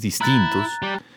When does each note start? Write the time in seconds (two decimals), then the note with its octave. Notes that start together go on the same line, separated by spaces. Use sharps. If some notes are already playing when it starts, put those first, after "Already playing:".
0.21 E4 A#5 F#6 A6
0.82 G3 G4